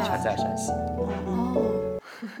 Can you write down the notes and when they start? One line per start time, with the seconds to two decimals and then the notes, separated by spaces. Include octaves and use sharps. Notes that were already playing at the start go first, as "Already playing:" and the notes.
Already playing: F#2 F#3 E5
0.09 B2 F#5 A5
0.38 A3 E5 G5
0.68 E2 D5 F#5
0.98 F#3 B4
1.27 F#3
1.56 C#3 A4 C#5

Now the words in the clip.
全在山西。嗯嗯哦，